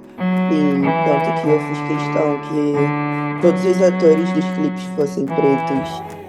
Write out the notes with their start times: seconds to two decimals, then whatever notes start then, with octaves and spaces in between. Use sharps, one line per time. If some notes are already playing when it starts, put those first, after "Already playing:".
0.18 F#3
0.83 E3
1.46 D3
2.74 D3
3.38 F#3
5.29 E3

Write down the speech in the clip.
Sim, tanto que eu fiz questão que todos os atores dos clipes fossem pretos.